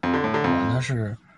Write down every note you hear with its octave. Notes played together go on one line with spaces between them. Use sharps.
F2
D3
A2
D3
F2